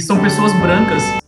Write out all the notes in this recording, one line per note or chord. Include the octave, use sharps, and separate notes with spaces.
D3 F#3 C#4 G4 A4
A1 G2 F#3 B3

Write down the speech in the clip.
são pessoas brancas